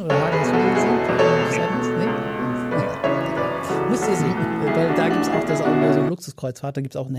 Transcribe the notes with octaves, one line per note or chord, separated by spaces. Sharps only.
F#1 A4 C#5
G#4 B4
E2 B2
F#4 A4
F#4
F#1 E4 G#4
E2 B2
A4 C#5
C#2
B2
C#2
B2
F#1 B4 D5
F#2 C#3 E3 C#5 E5
F#1 B4 D5
F#2 C#3 E3 F#4 A4
B1 F#4 A4
A2 E3
B1 E4 G#4
D4 F#4
A2 E3
D4 F#4
B1 E4 G#4
E4 G#4
B2 D4 F#4
C#4 E4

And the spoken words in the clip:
Oder Hagen, hast du den gesehen? Triangle of Nee. Sadness? Nee? nee. Ja, egal. Müsst ihr sehen. Äh, Weil da gibt's auch das auch über so ein Luxuskreuzfahrt, da gibt's auch eine